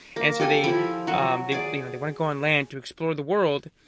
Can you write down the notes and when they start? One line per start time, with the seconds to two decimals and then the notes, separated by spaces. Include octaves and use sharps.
0.16 A#3
0.40 G4 A4 G#5
0.64 F3 E4 E5 B5
1.07 F#3 F#4
1.52 G#4 D5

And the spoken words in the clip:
and so they um, they you know they want to go on land to explore the world